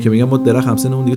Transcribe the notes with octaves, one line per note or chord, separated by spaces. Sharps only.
C4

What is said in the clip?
که میگم ما درخت همسنمون دیگه